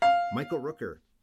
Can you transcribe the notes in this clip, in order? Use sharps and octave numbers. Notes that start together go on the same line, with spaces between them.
F5